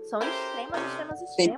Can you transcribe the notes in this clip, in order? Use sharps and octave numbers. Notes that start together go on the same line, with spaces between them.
C#4 E4 G4 A#4 C5
C3 C#4 D#4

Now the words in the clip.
São extremas, extremas, Tem extremas.